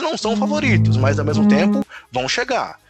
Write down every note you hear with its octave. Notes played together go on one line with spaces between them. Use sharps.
G#3
A1
G#1
G#3